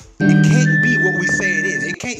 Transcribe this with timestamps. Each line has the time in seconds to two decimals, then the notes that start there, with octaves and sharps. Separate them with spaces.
0.20 D#3 G3 D4 F#4 G6
0.65 A6